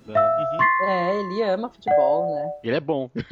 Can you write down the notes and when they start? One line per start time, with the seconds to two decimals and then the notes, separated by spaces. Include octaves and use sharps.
0.15 E5 F5 E6
0.59 C6 C#6 A6 B6 C7
1.88 D5 F#5